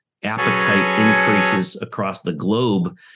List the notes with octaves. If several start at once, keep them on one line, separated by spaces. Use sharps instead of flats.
F#3 C#4 G#4 A4 B4 C#5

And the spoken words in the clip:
appetite increases across the globe,